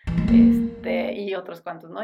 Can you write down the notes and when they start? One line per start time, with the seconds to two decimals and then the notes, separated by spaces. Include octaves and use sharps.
0.07 E3
0.18 G#3
0.28 A#3